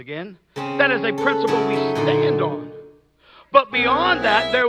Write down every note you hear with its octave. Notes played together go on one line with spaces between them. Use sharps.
C#3 C4 C#4
A4 B4
F#2 C#3 B3 E4 F#4
D#4 E5
A#2 D3 D#4
B1 F#3 C4 G#4 A#4
E4 E5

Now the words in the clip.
again. That is a principle we stand on. But beyond that, there